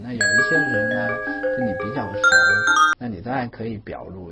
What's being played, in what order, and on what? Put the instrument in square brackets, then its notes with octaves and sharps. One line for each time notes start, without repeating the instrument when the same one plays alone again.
[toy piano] D#5 [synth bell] G#6
[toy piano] G#4
D4
C5
D#5
G#4
D4
C5
G5
G#4
D#4
C5
[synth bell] F6
[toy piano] G5 [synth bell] G6
[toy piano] G#4
[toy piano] D#4 [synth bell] F6
[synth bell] D#6